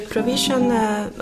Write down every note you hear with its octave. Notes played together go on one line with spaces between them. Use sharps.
G3 F5
G3
G3
G3 G#5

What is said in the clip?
provision uh,